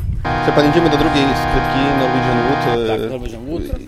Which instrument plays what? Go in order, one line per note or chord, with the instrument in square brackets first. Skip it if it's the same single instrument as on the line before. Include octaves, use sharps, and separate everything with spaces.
[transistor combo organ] B2 D#3 F4 G5 G#5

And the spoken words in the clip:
Czy pan idziemy do drugiej skrytki Norwegian Wood. y, Tak, Norwegian Wood.